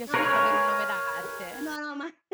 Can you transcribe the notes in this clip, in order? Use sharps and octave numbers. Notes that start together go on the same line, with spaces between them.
A#4 B4 C#5 F5 G#5